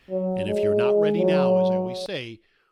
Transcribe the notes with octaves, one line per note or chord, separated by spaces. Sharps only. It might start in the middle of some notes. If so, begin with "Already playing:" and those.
F#3
G#3
F#3